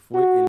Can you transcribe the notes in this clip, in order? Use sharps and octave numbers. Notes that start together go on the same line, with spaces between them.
F#4